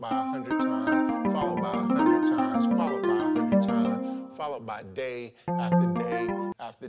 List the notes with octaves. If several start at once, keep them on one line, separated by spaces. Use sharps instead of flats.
C4
D#4
C4
D#4
C4
A#3
G3
F3
G3
A#3
C4
D#4
F4
D#4
C4
A#3
G3
G4
F4
D#4
A#3
G3
A#3
C4
F3
F3
A#3
F4
G3